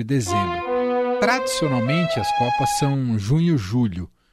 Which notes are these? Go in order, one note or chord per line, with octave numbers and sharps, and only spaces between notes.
F4
B3
C5
E5
G#5